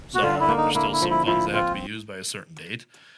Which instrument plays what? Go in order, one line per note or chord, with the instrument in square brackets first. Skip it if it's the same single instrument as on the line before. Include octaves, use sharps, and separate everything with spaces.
[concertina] F#4
[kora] D3 [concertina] F4
[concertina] E4
[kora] A#3
[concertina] D#4
[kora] A#3 [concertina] E4
[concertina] E4
[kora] F3
[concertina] E4
[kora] F3 [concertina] E4
[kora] C4 [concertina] F4